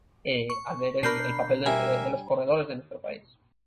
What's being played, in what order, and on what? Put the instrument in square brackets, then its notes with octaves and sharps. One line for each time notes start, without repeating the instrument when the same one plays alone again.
[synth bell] C#6
[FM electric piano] B2 [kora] D4 A#4 [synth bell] B5 G6 C7
[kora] G3 [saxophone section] A#3 E5 [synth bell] G#5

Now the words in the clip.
eh, al ver el, papel de, los corredores de nuestro país.